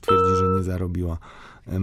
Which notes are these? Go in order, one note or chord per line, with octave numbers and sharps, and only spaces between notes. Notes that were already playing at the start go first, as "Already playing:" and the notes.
A#4 E6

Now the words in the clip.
twierdzi, że nie zarobiła